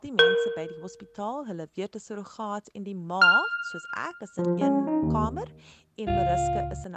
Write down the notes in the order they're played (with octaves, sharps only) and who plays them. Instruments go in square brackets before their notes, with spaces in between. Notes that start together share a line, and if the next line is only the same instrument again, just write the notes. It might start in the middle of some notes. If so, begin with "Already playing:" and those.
[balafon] A#4
[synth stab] F6
[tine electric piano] F3
C#4
D#4
D#2
[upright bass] C#2 A2 [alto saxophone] F4